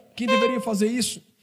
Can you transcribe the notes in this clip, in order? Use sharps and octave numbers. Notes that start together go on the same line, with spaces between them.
C5